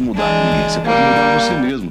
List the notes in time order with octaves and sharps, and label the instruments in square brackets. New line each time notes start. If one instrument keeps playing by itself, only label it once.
[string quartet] E3 G#3 D4
[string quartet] G3 [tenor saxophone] A#3